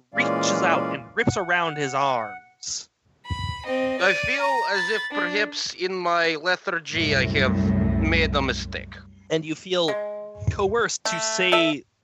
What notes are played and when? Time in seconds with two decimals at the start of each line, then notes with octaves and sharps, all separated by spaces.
0.14 A#2 E3 G#3 C#4 D5 F5
1.18 F#5
3.26 B5
3.66 C4 D#5
4.00 D5 D#7
4.40 A#5
4.73 B5 A6
5.11 D4
6.93 C2 F#2 A2
9.88 G#3
11.05 A3
11.52 A4 E5